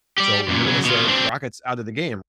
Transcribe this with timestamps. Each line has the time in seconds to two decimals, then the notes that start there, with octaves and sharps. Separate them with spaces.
0.18 G4 D5
0.48 F#2 A#2
0.67 C#3 F#3
0.85 B2 F4
1.08 C4 D4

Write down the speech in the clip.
So you're going to say Rocket's out of the game.